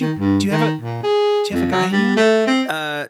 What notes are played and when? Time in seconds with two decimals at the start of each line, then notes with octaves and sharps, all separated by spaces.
0.01 D#3
0.19 G2
0.51 D#3
0.81 A#2
1.03 G#4
1.53 F2
1.72 F#3
1.92 G3
2.17 A3
2.47 C4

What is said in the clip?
you do you have a do you have a guy in you Uh,